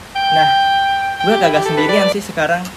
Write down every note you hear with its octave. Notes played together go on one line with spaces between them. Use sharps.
G5
G5
G4
E4
G4
A4
B4
D5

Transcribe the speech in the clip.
Nah gue kagak sendirian sih sekarang.